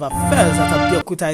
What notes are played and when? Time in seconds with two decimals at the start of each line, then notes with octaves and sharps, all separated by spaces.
0.10 E2 G#2 C#3 F3 B3 D4 F5 A5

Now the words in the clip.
affairs at Abeokuta